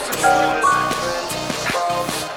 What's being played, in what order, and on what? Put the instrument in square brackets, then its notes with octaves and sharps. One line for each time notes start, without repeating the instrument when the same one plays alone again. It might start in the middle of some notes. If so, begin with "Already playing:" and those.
[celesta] C#5 F#5 G5 F6 G#6
C#6 D6 F#6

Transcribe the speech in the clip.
Pool. Penthouse,